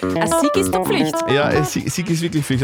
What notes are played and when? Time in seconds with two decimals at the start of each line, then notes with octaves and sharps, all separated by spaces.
0.03 F#2
0.16 E3
0.31 E4
0.44 D5
0.55 F#2
0.73 F#3
0.86 C#2
1.00 D#3
1.13 E4
1.30 G#4
1.42 A#1
1.56 F#4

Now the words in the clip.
ein Sieg ist der Pflicht. Ja, es- Sieg Sieg ist wirklich Pflicht.